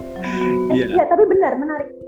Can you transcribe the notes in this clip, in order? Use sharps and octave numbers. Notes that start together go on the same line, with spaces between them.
F#3
B3
F#4
B3